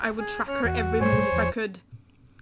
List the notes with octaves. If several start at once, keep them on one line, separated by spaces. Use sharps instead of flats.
G#4
C#4 C#5 F6
E2 F#4
G#2 G3 A3 C5 C#5 G#5
E2 F3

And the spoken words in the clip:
I would track her every move if I could.